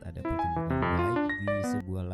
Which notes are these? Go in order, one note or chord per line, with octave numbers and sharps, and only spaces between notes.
E4
G#5
E3
C3
F2
F4
D4
A#6
D5
B3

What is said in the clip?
ada pertunjukan baik di sebuah